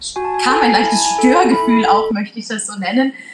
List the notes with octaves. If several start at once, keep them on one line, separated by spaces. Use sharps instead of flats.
F#4 G#5
A5
G#5
A5
A4 G#5
A5
G#5
A5
E4 G#5
A5
G#5
A4
E4 B5
A4